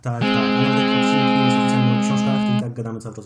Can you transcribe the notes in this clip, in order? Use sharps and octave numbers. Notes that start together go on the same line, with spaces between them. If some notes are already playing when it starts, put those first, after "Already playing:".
G#3 C4